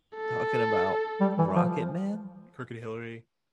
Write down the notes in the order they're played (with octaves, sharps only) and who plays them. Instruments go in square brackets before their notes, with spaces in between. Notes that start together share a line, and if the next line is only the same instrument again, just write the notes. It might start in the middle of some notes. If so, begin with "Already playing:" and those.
[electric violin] A4
[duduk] G3
E3
F3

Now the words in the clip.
talking about Rocket Man, Crooked Hillary,